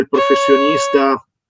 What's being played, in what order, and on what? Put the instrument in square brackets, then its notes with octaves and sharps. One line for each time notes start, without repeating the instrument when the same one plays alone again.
[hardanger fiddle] C#5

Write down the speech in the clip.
il professionista